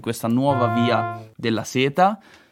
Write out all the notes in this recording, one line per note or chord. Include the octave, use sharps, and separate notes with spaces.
A2 F4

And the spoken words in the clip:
questa nuova via della seta.